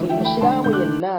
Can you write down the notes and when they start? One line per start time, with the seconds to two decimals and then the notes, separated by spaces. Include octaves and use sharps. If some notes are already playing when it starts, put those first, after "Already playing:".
Already playing: D3 E3
0.09 E5 G5
0.17 A3
0.25 G5 B5
0.41 D3 A5 C6
0.64 D3 G6
0.73 D6 F#6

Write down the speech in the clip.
buli musiraamu yenna